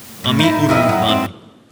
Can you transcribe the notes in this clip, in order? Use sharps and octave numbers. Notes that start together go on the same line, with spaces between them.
A2
D#4 E4
F2 E4 D#5
F#3
C4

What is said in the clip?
a mi Urunkban,